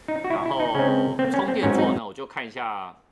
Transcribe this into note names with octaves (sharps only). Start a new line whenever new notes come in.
D#4
F#4
E4
E4
D#4
C#3 G#3 C4 C#4
C4
C#4
C4
G#2 F#3 C4 C#4
D#4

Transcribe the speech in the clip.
然后充电座呢，我就看一下